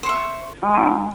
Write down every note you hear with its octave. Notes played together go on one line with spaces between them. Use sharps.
C5 E5 C#6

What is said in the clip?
哦。